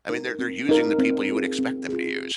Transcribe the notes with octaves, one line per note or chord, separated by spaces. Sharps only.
D#4 A#4
C4
D#4 A#4
C4
F4 G#4
C4
F4 G#4